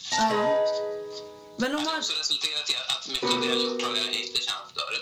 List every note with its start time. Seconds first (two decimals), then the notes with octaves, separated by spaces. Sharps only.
0.12 A#4 A5
0.30 D#4 G#4 B4
3.23 B3 F#4 G4 A#4 B4